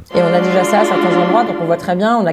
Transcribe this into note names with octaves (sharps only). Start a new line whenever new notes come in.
G#3 D4 F4 F#4 D5 C6